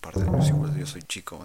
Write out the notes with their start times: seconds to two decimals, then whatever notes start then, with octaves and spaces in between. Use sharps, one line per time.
0.16 F#2
0.22 F2
0.28 F3
0.34 C3
0.39 D3